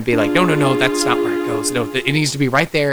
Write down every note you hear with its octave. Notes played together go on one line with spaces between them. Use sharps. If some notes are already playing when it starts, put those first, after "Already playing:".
D4 F4 G#4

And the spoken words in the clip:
be like, no, no, no, that's not where it goes. No, it needs to be right there.